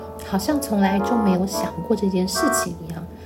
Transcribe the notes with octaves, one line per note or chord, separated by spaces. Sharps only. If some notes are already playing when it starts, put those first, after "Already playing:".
A3
E2 G5 A5
A#3 C#4 F4 G#4 A#4
A3 A#3 D4 E4
A#5
A#3 F#4 E5 D6 G6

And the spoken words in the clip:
好像从来就没有想过这件事情一样，